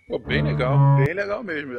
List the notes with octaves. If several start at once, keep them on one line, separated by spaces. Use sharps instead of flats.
D2
C#3